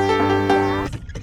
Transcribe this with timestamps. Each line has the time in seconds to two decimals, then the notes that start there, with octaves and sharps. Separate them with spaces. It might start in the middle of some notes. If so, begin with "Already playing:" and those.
Already playing: G2 G4
0.09 A4
0.19 G2
0.30 G4
0.49 G2 G4